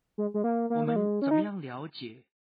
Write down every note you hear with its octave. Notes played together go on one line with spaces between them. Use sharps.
G#3
G#3
A#3
A#3
A#3
G#3
C#4
D#4